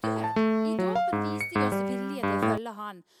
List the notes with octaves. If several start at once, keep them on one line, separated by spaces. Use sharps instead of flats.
A2
A5
A3
F#3
F5
G#2
C#7
G#2
G3
G2
A2